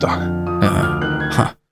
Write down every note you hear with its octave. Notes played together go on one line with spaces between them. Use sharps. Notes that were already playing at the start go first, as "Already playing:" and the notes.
Already playing: F2 D3 F6
F3
F3 D#6
D6
D2
F6
D#3 F#6
G#6